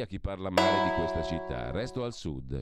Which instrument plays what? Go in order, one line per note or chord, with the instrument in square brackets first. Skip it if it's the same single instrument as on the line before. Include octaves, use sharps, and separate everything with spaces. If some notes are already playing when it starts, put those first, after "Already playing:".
[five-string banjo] F#3 E4